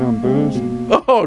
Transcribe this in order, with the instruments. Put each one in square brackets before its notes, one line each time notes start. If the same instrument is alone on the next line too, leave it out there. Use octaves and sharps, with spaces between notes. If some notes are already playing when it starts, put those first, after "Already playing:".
Already playing: [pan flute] A#3
[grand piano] G#3 C4
[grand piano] B2 [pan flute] A#3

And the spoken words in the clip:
on booze and oh